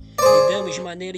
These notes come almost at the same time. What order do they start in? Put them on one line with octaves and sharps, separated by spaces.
D5 C5 G#4